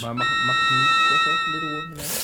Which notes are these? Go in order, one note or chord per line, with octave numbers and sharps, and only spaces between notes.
E6 A#6